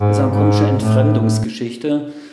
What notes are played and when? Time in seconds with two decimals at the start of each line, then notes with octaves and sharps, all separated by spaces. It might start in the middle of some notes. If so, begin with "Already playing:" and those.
Already playing: G#2
0.32 G#2
0.81 A2